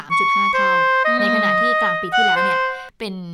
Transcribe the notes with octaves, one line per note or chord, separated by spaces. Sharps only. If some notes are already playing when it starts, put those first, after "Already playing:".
C#6
C5
D#5
D#5
F#5
C5